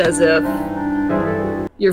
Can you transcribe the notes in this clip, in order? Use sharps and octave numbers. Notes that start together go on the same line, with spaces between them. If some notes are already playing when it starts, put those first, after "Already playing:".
Already playing: G2 E3 G3 C4
D4
D4
G2 E3 G3 C4 D#4
D4
G2 E3 G3 C4 G#4
A4
F#4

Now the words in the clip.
as if your